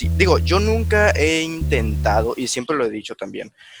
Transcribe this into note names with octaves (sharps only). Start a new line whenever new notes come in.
E2
D2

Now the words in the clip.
digo, yo nunca he intentado, y siempre lo he dicho también,